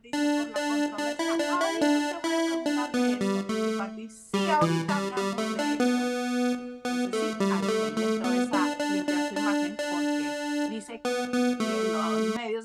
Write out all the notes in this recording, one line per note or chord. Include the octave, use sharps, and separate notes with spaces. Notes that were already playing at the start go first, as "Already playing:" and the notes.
D4
D4
D4
E4
D4
E4
D4
E4
D4
B3
G3
A3
G3
E3
G3
G3
A3
D4
B3
B3
A3
G3
G3
A3
A3
B3
D4
D4
D4
D4
D4
B3
B3
A3